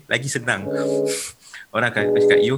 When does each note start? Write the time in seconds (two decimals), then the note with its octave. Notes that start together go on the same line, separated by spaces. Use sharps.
0.62 D3 G#3 C#4 G#4 B4
1.95 B2 G#3 D4 G#4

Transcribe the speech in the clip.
lagi senang. orang akan cakap, you